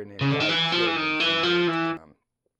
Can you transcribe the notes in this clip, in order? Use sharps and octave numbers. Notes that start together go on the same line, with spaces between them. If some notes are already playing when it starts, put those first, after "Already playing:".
C#3
D3
D#3
E3
F3
E3
D#3
E3
F3
E3